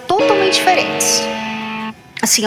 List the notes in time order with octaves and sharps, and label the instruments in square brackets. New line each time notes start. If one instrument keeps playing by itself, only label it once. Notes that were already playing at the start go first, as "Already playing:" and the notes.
[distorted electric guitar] A3 G#4 [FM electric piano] D#4 A#4 C#5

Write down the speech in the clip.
totalmente diferentes. Assim,